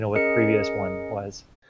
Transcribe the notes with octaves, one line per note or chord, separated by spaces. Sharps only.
C#4 G#4 A#4 D#5 C#7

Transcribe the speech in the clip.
know what the previous one was